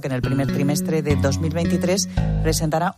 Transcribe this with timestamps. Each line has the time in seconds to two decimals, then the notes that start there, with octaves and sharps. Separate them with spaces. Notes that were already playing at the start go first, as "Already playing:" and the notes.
0.23 B2
0.48 F#3
1.10 F#2
1.65 F#3
2.17 G#1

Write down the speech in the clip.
que en el primer trimestre de 2023 presentará